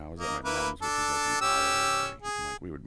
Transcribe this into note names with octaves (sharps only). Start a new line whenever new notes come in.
A#3 D#5
A#3 E4 B4
D4 A4
C#4 G4 E6
G#4